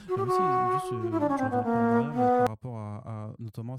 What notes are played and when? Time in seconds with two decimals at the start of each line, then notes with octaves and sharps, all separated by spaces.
0.08 F#4
0.17 G4
0.27 F#4
1.01 F4
1.11 E4
1.20 D4
1.29 C#4
1.38 C4
1.51 B3
1.64 A#3
2.13 B3